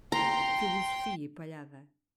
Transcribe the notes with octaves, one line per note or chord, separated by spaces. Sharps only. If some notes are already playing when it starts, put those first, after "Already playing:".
G5 A#5 C6